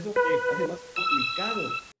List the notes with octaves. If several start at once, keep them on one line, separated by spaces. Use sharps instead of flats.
B4
E6